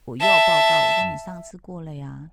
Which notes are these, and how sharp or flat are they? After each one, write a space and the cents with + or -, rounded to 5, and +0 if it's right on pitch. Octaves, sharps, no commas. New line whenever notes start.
E5 +0 A5 +0